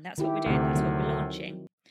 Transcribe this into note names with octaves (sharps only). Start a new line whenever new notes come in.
D#3 E4 G4
D2 C3
D#3 F#3 C4